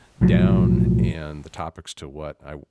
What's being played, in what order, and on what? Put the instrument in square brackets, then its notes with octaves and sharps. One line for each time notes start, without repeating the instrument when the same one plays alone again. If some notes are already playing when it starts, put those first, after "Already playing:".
[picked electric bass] B1 A2 F3 F#3